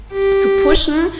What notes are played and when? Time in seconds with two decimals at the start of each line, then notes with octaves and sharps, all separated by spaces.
0.12 G4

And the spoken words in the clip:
zu pushen